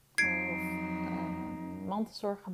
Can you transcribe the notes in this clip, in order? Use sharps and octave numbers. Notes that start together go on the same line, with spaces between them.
F2 F#3 D#4 G#6 C7 D7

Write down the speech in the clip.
of um, mantelzorger